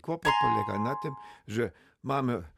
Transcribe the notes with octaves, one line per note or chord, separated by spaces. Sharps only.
G#5 A#5 C6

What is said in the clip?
Kłopot polega na tym, że mamy